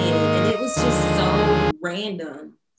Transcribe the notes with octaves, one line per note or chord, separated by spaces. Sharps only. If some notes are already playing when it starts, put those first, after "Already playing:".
Already playing: G#2 D#3 A#3
D#5
D#2 D3 F3 G#3
G#4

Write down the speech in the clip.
did, and it was just so random,